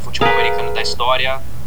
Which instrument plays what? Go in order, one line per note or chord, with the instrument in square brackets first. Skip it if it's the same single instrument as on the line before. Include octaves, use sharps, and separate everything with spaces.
[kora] G#4 A#4 [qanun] B4 F5